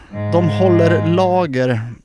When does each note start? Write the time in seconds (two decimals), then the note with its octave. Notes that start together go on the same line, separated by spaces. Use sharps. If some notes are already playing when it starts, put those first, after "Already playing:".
0.11 G#2 G#3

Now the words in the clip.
De håller lager,